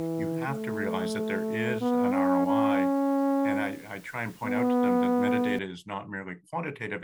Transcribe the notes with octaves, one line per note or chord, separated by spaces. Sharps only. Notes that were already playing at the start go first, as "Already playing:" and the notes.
Already playing: E3
A3
B3
C#4
C#4
B3